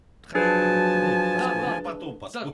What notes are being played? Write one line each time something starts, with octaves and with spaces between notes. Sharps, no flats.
F3 F#3 D4 G#4 B4 G#5 A5